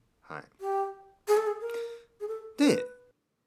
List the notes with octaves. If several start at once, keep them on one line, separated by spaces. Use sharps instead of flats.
G4
G#4
A4
G#4
A#4
G#4
A4
B4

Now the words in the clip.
はい。で